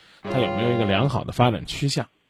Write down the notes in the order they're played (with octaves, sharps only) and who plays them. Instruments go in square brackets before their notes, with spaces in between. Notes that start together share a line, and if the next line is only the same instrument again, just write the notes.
[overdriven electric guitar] G2 [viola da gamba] F4 [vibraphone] G#4 C#5 G5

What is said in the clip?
它有没有一个良好的发展趋向？